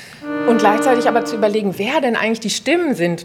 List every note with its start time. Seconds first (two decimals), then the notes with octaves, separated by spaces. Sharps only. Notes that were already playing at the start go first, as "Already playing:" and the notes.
0.24 D#3 D4